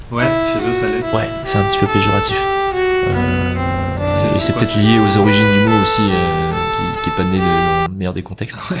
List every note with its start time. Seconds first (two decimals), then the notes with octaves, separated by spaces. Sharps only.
0.20 E4
0.61 F#4
1.03 E4
1.46 G4
1.88 A4
2.31 G4
2.73 F#4
3.15 B3
3.57 C4
3.99 D4
4.41 E4
4.84 G4
5.26 B4
5.69 A4
6.10 G4
6.53 A4
6.96 A4
7.38 G4